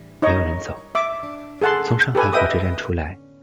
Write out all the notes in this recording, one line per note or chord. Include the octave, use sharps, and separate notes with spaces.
D#4 C#5 D#5
E5 D6
G#4 A4 F#5 A5 C6
G4 A4 B4 G#5
B4 D#5 E5 G5 D#6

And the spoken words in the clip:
也有人走。从上海火车站出来，